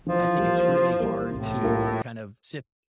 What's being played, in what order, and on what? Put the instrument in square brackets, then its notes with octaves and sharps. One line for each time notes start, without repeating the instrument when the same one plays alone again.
[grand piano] E3 [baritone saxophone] F3
[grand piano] G3 A#3
E3
G3 A#3
[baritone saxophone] A2 [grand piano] C3
[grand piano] G3 A#3 F4